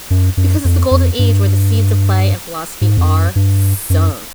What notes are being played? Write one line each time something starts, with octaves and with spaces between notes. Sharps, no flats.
F#2
F#2
F2
F2
G2
G#2
F2
F#2
G2
F#2